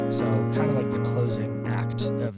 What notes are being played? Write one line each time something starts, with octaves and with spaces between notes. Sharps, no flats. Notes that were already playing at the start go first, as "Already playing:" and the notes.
Already playing: A#2 G#3 C#4 F4
A#2
G#3 C#4
A#2
G#3 C#4
A#2
G#3 C#4